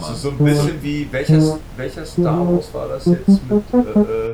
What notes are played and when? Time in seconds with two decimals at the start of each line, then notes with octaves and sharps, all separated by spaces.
0.40 D3
1.29 D#3
2.18 F3
2.26 D#3
2.35 F3
3.06 F3
3.28 G3
3.51 G#3
3.73 B3
3.95 G#3